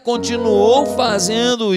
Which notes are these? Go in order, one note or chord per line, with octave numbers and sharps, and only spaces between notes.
F#2 A#4
B4
B3
F5
G#3 D#5
F3